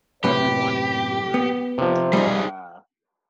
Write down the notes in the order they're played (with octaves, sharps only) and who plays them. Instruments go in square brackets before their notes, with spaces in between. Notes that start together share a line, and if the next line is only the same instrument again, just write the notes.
[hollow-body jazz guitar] F#2 A2 C3 [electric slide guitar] G4 [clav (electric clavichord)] B4
[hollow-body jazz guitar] B3
[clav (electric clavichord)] C3 F3
[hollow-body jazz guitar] G3 D#4 [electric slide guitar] A#3 G#4